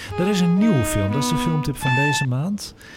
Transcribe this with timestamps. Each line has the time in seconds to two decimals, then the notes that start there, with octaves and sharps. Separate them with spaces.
0.10 G#4
0.60 D#4
1.11 B3
1.83 A5